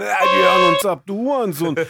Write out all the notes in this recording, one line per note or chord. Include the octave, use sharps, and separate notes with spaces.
C5 C#5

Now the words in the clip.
äh, die hören uns ab, du Hurensohn.